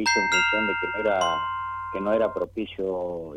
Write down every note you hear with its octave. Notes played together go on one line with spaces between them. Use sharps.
A#5 G6 C7
F6 C7 E7 F7
C6